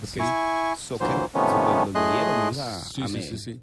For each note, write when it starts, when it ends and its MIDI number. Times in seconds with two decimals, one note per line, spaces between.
0.20 0.73 64
0.20 0.73 80
0.20 0.73 85
1.00 1.25 38
1.00 1.25 46
1.00 1.25 52
1.00 1.25 54
1.00 1.25 72
1.35 1.83 48
1.35 1.83 51
1.35 1.83 53
1.35 1.83 57
1.35 1.83 59
1.35 1.83 61
1.95 2.48 45
1.95 2.48 57
1.95 2.48 68
1.95 2.48 75
1.95 2.48 84
1.95 2.48 90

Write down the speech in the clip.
porque Sí. es soccer, los, los medieros, vamos a, Sí, a sí, sí, sí.